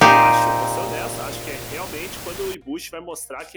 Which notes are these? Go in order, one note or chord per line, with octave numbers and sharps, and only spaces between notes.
A#2 C4 D#4 G4 G#5